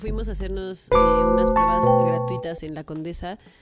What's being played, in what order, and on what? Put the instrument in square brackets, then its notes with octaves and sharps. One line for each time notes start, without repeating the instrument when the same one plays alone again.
[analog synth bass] G1
[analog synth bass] D#1 [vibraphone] A3 F#4 C5 [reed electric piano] B4 D6
[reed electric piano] A5 C#6
[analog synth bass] B2 [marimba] B4 G5